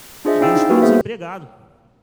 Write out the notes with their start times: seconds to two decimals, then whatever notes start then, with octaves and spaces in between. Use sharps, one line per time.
0.25 D4 F4 G#4 C5 D#5 E5
0.41 C#4 E4 F5 G5 E6 A6
0.52 D#4
0.69 A#3 F#4 A#4 B4
0.82 B3 G#4 C5 E5